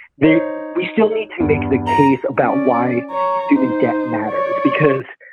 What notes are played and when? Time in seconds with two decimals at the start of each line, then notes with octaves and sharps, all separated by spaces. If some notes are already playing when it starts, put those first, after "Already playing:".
0.23 D#4 C5 C#5
1.40 E2 G2
1.87 A#5
2.36 C#4 D5
3.11 C#5 A#5
3.53 D#4 C5
4.24 C#5 D5